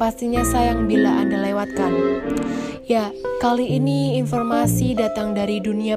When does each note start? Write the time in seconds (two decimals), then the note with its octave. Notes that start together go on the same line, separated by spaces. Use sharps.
0.35 A#1 A2 C4 D#6 A#6
0.93 F#3 C4 A6 A#6
1.76 F#2 G#4 C5 E5
2.23 D#1 D3 A#3 D4
3.25 B4
3.69 D3
4.38 D#6
4.52 D4
4.64 A#1
4.97 E5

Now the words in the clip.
pastinya sayang bila Anda lewatkan. Ya, kali ini informasi datang dari dunia